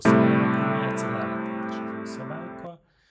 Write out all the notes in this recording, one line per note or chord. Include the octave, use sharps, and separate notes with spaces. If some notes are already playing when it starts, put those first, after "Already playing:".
A2 C3 G3 A3 E4